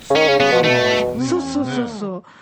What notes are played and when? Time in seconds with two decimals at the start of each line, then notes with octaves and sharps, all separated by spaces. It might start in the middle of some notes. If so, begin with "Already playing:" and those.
0.10 C#3
0.16 D#3 C#4
0.28 C#3
0.39 C#3 B3
0.52 B2
0.64 B2 A3